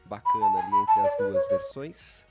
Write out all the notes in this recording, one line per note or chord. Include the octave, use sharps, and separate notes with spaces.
B5
A5
G#5
B5
A5
D5
B4
C#5
C#5